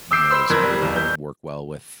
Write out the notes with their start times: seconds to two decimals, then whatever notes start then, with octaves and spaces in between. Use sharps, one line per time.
0.11 D6 E6 G6 C7 D7
0.30 C5 B5 C6 E6
0.50 F2 A#4 F#6 G#6
0.62 G3
0.82 B1 E2
0.96 G6